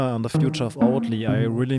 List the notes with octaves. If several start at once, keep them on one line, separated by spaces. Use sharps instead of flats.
D#3
A#3
C3